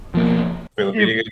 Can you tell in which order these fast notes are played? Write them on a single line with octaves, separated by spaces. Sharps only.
F3 A#3 B2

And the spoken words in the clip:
Pedofilia